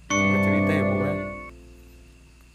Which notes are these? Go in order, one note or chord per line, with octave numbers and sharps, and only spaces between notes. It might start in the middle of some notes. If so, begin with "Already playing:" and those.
G2 C3 D4 C#6 C#7